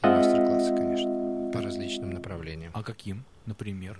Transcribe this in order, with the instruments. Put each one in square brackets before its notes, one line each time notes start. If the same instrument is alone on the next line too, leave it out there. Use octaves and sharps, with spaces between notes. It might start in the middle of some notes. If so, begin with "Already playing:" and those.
[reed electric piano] G#3 C4 F4 D#5 E5 F#5